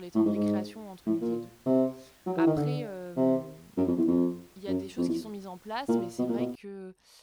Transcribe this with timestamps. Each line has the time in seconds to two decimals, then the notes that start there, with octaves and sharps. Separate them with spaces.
0.15 A2
0.25 G#2
0.36 G#2
1.06 A2
1.21 A#2
1.66 C3
2.26 F#3
2.37 E3
2.47 D#3
2.57 D3
3.17 C3
3.77 F#2
3.87 F2
3.97 E2
4.08 F2
4.68 F#2
4.98 F2
5.07 E2
5.88 A#2
6.19 B2
6.29 A#2
6.39 B2